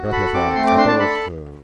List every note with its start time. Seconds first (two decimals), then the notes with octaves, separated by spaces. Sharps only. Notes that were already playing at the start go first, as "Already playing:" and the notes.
Already playing: F#4
0.12 A4 B5
0.34 C4 D6
0.55 A3 C6
0.67 D6
0.77 D4 C6
0.88 A5
0.99 A4 B5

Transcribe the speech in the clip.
gracias a, a todos eh,